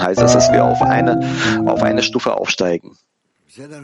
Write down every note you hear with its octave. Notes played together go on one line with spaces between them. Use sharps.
B2 D5
D#5
E5
B2 F5
F#5
C3 G5
E3 F5
C3
E3
A2
E3
A2 D#5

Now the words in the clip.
heißt das, dass wir auf eine, auf eine Stufe aufsteigen.